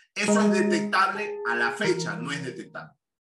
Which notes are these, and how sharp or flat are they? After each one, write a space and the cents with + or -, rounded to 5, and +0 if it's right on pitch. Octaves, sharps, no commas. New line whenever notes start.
G#3 -10 D#5 +30 A#5 +0
G#4 -15 A5 +0
E3 +15 A#4 +0